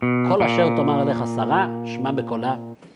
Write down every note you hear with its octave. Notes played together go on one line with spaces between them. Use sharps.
B2
A#2